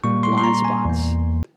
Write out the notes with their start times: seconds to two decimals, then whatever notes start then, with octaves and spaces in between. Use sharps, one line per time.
0.04 A#2 G3 A#3 C#6
0.23 C6
0.38 C6
0.44 A#5
0.65 G#5
0.85 E2 E3 A#3